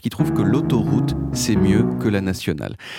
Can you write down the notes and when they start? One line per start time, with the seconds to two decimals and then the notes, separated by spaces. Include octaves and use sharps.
0.19 D2 E3
0.42 C#3
0.64 D2
0.87 C#3
1.10 C#2
1.33 B2
1.55 C#2 F#3
1.79 B2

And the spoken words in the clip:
qui trouvent que l'autoroute, c'est mieux que la nationale.